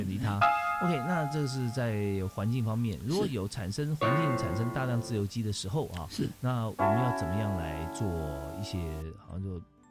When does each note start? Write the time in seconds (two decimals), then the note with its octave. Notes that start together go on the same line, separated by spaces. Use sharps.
0.41 F5 G#5 D#6 E6 E7
4.01 A2 C3 F3 C#5
6.79 C#4 E4 F#4 A4